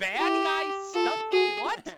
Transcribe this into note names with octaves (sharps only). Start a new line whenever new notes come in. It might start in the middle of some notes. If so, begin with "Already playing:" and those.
E4 G4
F4 A4
F#4 G#4